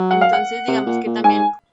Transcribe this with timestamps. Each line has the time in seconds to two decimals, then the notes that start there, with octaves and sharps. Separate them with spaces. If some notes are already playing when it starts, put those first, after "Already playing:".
Already playing: F#3
0.11 F#5
0.21 F5
0.33 F#5
0.68 C3
0.86 A#2
1.06 A#2
1.24 G#2 G#5